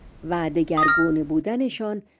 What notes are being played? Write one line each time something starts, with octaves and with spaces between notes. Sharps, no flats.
D#6
A#6
F6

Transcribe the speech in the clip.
و دگرگونه بودنشان